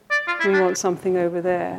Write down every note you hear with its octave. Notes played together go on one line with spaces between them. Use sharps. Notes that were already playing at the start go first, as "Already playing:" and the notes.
D5
F4
E4
D4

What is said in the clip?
we want something over there.